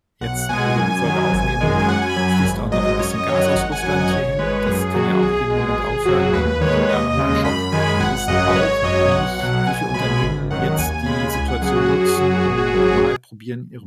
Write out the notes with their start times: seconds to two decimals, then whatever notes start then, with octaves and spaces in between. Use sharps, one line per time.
0.21 B1 F#5
0.49 B2 G#3 G#5
0.77 F#2
1.05 D#3 F#3
1.33 G#1
1.60 F#2 D#3 G#3
1.79 G#5
1.88 F#2 F#5
2.02 G#5
2.09 B5
2.16 F#3 G#5
2.30 B5
2.44 G#1
2.72 G#2 F#3 D#5
2.99 F#2 C#5
3.14 D#5
3.27 D#3 F#3 C#5
3.42 F#5
3.55 G#1 F#5
3.72 G#5
3.83 F#2 F#3 F#5
4.00 D#5
4.10 G#1 C#5
4.39 G#2 G#3 B4
4.66 F#2 G#4
4.94 D#3 F#3 F#4
5.22 B1 G#4
5.50 B2 G#3
5.78 G#1
6.05 F#2 C#3 F#3 F#4
6.20 G#4
6.33 D#2 B4
6.61 D#3 G#3 C#5
6.89 D#2 D#5
7.17 C#3 G#3
7.44 F#2 B5
7.72 D#3 G#3 G#5
8.00 G#1 F#5
8.23 F#5
8.28 F#2 C#3 F#3 D#5
8.50 B4
8.56 G#1 C#5
8.83 F#2 F#3 D#5
9.11 B1 F#5
9.39 B2 F#3 F#5
9.67 B1 G#5
9.94 B2 G#3 B5
10.22 G#1
10.50 F#2 D#3 F#3 F#5
10.77 D#2 G#5
11.06 C#3 G#3 B5
11.34 C#2 G#5
11.48 F#5
11.62 C#3 F#3 G#4
11.76 F#4
11.84 G#4
11.90 F#2 F#4
12.00 G#4
12.08 F#4
12.16 F#3 G#4
12.24 F#4
12.33 G#4
12.41 F#4
12.45 G#1 G#4
12.57 F#4
12.66 G#4
12.73 F#2 F#3 F#4
12.82 G#4
12.90 F#4
13.01 G#4